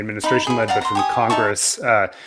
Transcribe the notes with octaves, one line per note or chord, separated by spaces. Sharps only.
D#4 B5
E4 G#4
D5 F5 F#5 A#5
A#5 C6
G4 G#5 D#6
D#4 E5 A5 C#6